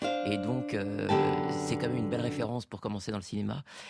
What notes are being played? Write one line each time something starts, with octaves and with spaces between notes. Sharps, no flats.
D4 C5 F5
F#2 D3 B3 G4 A5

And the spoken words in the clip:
et donc euh, c'est quand même une belle référence pour commencer dans le cinéma.